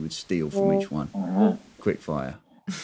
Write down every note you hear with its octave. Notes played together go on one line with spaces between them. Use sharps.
G3
A3